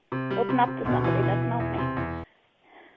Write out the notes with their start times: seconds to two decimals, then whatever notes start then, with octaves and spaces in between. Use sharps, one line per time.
0.12 C3
0.31 G3
0.49 C3
0.67 C3
0.86 D2 B2
1.04 E3
1.23 E3
1.42 E3
1.60 E2
1.78 C3
1.97 E2